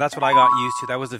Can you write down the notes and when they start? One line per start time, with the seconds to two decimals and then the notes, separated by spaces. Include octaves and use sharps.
0.13 F5
0.23 A5
0.32 B5
0.42 C#6
0.52 E6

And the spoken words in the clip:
that's what I got used to. That was the